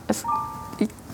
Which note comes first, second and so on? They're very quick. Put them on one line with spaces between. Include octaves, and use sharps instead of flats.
A#5 D6 A5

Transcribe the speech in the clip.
Es, ich,